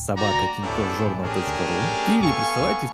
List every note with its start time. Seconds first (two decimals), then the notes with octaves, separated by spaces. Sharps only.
0.16 F#4 D5 G5 A#5
0.62 B3 C#4 D4 E4 G4 A4
1.23 A3 C#4 D4 G4 G#4 A#4
2.22 B3 A4 F5 G#5 C#6